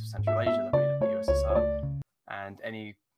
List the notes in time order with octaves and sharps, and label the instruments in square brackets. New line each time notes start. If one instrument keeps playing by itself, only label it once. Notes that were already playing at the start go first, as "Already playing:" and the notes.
Already playing: [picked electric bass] A2
G#2
[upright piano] E5
[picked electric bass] B3 [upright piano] E5
[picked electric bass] C#3 [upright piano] D5
[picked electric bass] A3 [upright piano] C#5
[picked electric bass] C#2 [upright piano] C#5
[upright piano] C#5
[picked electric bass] A3 [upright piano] D5
[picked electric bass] C#3